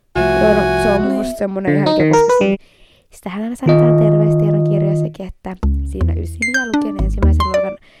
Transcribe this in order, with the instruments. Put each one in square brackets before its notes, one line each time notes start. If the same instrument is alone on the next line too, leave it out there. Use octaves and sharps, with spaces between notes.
[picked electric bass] C2 F3 A3 [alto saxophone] F#4 [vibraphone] E5 [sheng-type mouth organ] G#5
[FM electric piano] D3
D#4
D#3
A#4
B4
G3
[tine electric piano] D#3 F4 D#5
[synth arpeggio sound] C#2
E2
C7
G6
D4
G#1
D#2
C6
D5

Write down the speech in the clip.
Joo, no se on mun Niin. mielestä semmonen ihan ikä, koska siinä, sitähän aina sanotaan terveystiedon kirjassakin, että siinä ysin ja lukion ensimmäisen luokan